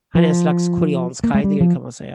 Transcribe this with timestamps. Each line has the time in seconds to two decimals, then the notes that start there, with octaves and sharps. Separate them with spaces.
0.15 F3
1.24 A#3
1.34 G#3
1.44 G3
1.61 F3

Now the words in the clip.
Han är en slags koreansk Heidegger kan man säga.